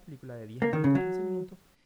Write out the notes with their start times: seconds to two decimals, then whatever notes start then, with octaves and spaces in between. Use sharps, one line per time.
0.62 A#3
0.73 D#3
0.84 C#3
0.95 F#3